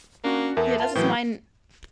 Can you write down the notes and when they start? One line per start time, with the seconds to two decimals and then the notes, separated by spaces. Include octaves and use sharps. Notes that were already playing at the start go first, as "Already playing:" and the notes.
0.24 A#3 C#4 D4 F#4
0.57 E2 A4 A#4 E5
0.80 F4 A5
0.95 A2 E3 F#3 B4 G5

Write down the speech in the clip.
Hier, das ist mein